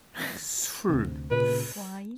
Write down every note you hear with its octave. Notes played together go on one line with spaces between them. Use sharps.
D2 C3
A#2 C#3 B4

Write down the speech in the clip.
술. 와인.